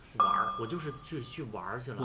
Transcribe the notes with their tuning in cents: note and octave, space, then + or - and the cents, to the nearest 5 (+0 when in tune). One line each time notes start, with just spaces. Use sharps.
D6 +40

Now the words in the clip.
玩儿，我就是去去玩儿去了。